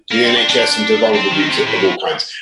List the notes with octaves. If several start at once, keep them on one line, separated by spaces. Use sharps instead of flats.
A#3
C4
D4
D4
C4
D#3
C3
A2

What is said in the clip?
the NHS and to vulnerable groups of, of all kinds.